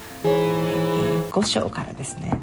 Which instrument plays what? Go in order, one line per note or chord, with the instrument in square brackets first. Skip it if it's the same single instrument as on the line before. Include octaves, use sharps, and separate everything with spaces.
[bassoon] G#2 [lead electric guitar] E3 [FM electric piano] G#4 C#5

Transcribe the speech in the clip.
はい、えー、5章からですね。